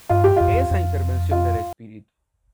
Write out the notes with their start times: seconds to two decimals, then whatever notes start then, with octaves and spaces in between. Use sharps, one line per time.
0.09 G2 F4
0.24 G4
0.36 F2 F4
0.48 G2
0.54 F2
0.71 F2
1.31 F4